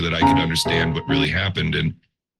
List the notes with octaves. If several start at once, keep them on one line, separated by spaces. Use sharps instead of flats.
E2 C#3 A#5
E1
C#3